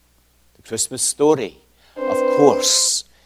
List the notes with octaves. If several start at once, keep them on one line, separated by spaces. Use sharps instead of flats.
C4 D4 B4 C5